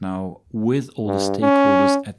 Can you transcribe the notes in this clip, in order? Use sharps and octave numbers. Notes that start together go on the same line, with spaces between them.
G2
C#4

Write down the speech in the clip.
now with all the stakeholders at